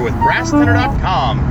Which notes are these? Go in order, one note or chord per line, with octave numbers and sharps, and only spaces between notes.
A#5
E4
D4
G2
C#4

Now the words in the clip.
with BrassTenor.com.